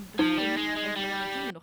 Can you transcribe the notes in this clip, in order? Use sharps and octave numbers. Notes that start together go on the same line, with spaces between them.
F3 D#4
G3
G#3
G#3
G3